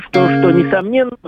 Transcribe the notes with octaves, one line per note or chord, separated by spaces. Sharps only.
C#3 A#3